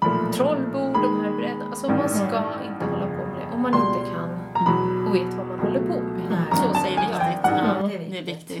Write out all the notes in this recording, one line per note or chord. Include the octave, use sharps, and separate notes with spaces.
B1 A#2 F3 A3 B5
D#2 D#3 G#3 B5
A1 G2 D#3 G3
G1 F2 C#3
C#2 B2 G3 C6
A#5
E2 B2 F#3 B5
C#2 B2 F#3 A3
G#1 F#2 D3 A#5
A5
G#5
G5
A1 G#2 D#3 G3 F#5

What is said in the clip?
trollbord, de här brädorna, alltså man ska inte hålla på med det om man inte kan och vet vad man håller på med. Nej, så Ja, det är säger jag. viktigt. Ja, det är det är viktigt.